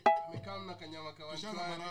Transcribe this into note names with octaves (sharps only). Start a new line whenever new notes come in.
E5 G#5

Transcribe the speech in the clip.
amekaa mna kanyama ka wanchuani.